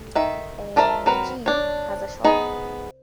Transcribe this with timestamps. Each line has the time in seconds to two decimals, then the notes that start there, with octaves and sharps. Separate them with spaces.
0.15 D#3 E5
0.76 F3 D4 A4 A#4 E5
1.06 F#3 C4 A#4 B4
1.46 D4 C#5
2.24 B3 D#4 G#4